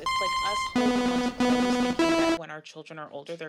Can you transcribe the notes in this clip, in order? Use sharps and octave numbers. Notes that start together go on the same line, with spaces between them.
C6
B3
B3
E4